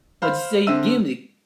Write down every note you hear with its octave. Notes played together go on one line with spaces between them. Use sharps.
C5 F5 B5 F6
D3 C4 E5 E6 D#7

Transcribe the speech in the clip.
まあ、実際ゲームで